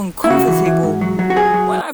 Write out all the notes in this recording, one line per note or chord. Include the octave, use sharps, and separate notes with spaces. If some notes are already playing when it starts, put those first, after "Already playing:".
E4
C#3 F#4
E3
E3
G#2
F#3
F#3
F#4
F#3 G#4
F#3